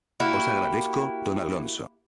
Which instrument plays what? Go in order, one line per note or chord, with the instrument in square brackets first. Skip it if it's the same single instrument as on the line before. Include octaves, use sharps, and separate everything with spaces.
[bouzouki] A#3 E4 F#4 G4